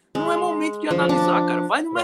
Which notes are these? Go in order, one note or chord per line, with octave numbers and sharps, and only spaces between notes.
G#3
F3
D4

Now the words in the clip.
Não é momento de analisar, cara. Vai no não.